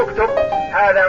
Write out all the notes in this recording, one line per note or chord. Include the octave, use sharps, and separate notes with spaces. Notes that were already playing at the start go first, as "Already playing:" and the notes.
Already playing: G4 G#4 C5
C#5
D#5
G5